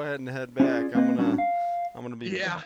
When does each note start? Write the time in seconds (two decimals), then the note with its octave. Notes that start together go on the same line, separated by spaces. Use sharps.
0.60 C#4 E4 F4 G#4 D5
0.95 A#3 C4 B4 D#5
1.18 G3 B3 C#4 D4 F#4
1.38 F5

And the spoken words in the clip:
ahead and head back. I'm gonna, I'm gonna be, Yeah.